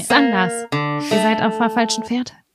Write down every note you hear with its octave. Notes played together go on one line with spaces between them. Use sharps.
A#3
D3
A3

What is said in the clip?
ist anders. Ihr seid auf der falschen Pferde.